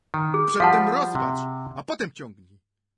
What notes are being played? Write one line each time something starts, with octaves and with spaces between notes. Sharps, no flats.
D#3
G#4
F3 G3 F5 F#5 A5
C3